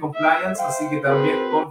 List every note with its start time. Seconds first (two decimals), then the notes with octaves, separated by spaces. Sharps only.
0.14 E5
0.58 C5 E5 F5 G5
1.06 C4 F#4 G#4 A#4 B4